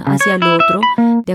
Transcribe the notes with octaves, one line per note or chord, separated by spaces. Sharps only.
C#3
C#5
E4
E5
B5
A#3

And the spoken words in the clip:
hacia el otro, de